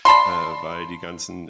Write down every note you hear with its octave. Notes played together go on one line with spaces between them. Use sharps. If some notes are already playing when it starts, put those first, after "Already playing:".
D5 A5 B5 C6